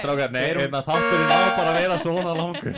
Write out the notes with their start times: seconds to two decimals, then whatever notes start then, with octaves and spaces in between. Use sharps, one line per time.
0.94 A#3 C#5 C#6
1.30 F5 G5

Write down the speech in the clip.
strákar, nei, Er hérna, þátturinn má bara vera svona langur.